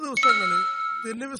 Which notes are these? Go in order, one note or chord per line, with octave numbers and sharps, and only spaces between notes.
C#7
E6
F6